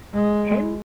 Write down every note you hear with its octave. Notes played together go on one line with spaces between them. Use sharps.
G#3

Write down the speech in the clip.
hem